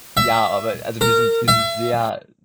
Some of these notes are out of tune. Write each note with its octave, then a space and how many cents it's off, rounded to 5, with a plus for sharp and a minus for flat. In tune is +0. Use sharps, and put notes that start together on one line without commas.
E5 +15
A#4 -25
E5 +35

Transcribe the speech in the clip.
Ja, aber also wir sind, wir sind sehr,